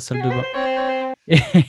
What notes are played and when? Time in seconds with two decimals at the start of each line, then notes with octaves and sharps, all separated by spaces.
0.14 G#4
0.21 F#4
0.31 C5
0.43 C5
0.54 C4 C#5
0.66 C5
0.77 C#5
0.89 C5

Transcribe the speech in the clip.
salle de bain.